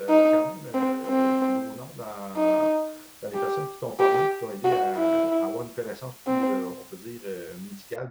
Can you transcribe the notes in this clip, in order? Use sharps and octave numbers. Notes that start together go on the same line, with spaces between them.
D#4
C4
C4
D#4
G4
G4
F#4
E4
C4